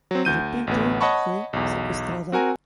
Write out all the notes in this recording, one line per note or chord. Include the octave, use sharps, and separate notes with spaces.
F#3 C4
D2 G6 D#7
A1 D2 B3
C#5 D#5 F#5 A5 B5 C#6
B1 E2
C4 F#4 A#4 G#5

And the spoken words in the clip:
De repente fue secuestrada